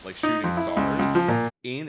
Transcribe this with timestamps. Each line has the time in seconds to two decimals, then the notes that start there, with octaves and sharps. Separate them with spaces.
0.23 D#4
0.44 F2
0.57 E4
0.77 C#2
0.99 C#2
1.15 F3
1.28 A#2